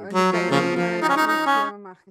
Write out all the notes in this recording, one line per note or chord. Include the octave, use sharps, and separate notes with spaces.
F#3
F3
C#3 F3
F3
D#4
C#4
D#4
D#4
C#4